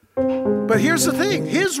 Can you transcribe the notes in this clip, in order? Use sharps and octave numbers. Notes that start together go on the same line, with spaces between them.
C4
G#3
C3
C4
D#3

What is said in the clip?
But here's the thing his